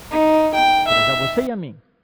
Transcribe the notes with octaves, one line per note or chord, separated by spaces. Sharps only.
D#4
G5
E5